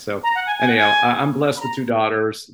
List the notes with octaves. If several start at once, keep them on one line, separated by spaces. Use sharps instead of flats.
A#5
F#5
G#5
G#5
F#5
G#5
B5
A#5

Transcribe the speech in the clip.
so, anyhow, I'm blessed with two daughters.